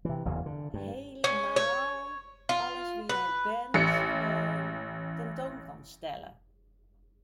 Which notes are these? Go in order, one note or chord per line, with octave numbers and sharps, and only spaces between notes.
C3 E3
F#1 E2 G2 E3
D3
G2
C#4
C#5
F4
B4
A1 C#7